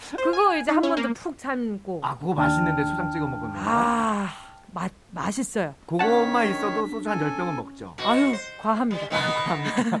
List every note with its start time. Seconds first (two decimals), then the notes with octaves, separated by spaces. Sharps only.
0.18 C5
0.33 G#5
0.69 D#4
0.83 C#4
0.97 A#3
2.38 D#2 D4 G5 A5 F6
5.99 D#3 C#4 D4 C#5 F#5 A5 B6
7.07 C#4 A4 G#5
7.98 B2 F#4
8.33 C5
8.91 G3
9.10 D#3 B3 D#4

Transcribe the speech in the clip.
그거 이제 한번더푹 삶고. 아 그거 맛있는데 초장 찍어 먹으면. 아 맛, 맛있어요. 그것만 있어도 소주 한 10병은 먹죠. 아유, 과합니다. 아, 과합니다.